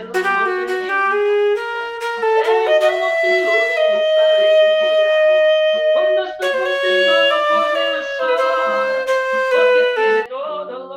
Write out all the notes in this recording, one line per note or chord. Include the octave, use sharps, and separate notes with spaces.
F#4
G4
F#4
F#4
G4
G#4
A#4
A#4
A4
A#4
A4
D#5
D#5
E5
D#5
C#5
C5
C#5
D5
C#5
C5
B4
C5
C5
B4
A4